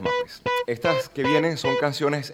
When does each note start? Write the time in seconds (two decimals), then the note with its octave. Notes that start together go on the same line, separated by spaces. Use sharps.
0.06 B4
0.47 B4
0.85 C5
1.25 B4
1.65 B4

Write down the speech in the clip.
más, pues. Estas que vienen son canciones